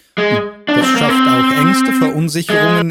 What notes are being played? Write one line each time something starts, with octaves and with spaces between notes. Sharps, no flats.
G#3
D4
C4
A#3
C4
G#3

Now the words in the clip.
Das schafft auch Ängste, Verunsicherungen.